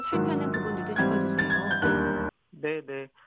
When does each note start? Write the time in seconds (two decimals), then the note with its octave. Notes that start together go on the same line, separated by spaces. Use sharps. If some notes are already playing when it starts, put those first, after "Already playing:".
Already playing: E6
0.12 A#1 G#2 D#3 F#3
0.54 A6
0.96 G#2 E3 G3 C4 G#6
1.39 A6
1.50 G#6
1.71 G6
1.82 E1 D#2 D3 G3 A#3 F#6